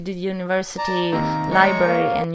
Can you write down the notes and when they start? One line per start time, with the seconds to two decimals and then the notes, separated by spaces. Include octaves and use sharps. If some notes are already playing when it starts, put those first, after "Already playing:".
0.78 D5 A5 A#5
1.12 C3 D#3 A#3 A#5
1.52 G#3 C#5 D5 A#5 C#6
1.85 A#3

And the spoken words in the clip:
the university library and